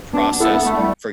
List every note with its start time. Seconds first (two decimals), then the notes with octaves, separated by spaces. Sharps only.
0.14 B3 D4
0.40 B3 E4 A4
0.54 B3
0.66 A3
0.76 G3